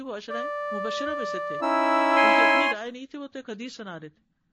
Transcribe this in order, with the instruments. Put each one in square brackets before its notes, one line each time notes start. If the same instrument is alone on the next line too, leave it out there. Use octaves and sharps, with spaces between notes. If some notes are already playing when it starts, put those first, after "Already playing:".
[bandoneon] D5
[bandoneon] C#4 D#4 E6 [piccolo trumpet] E4
[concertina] C#5 G#5 C6